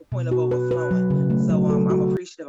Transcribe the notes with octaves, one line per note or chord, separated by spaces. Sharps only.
B2
F#4
B4
B4
F#3
C#3
A3
F#3
A4
F#4